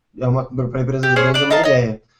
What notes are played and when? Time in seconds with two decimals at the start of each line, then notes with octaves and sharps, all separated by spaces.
1.03 G4
1.16 C#4 G#4 C5
1.34 D4 D5
1.50 D#5 F5 A5 A#5
1.63 C#5 D#5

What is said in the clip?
é para empresas grandes é uma ideia.